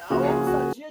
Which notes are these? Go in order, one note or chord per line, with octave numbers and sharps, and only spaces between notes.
C#3 F3 A#3 F#4
G#4
F#4